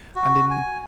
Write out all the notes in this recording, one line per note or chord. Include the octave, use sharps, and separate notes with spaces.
F#4
G#5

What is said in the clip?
an den